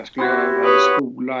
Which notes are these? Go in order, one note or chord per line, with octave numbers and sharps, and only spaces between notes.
C4 E4 F#4 G4
B4 C#5 D#6